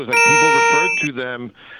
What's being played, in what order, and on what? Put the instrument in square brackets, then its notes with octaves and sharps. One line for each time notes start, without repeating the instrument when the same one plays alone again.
[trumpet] A#4 [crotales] D7 E7